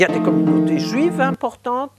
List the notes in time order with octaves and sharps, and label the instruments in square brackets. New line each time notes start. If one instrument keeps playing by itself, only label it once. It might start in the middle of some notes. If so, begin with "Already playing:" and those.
[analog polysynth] F3 A3 [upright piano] D#4
[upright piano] D#3
D#3